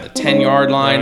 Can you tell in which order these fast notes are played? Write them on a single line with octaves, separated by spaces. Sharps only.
C4 D#4 G#3 C#5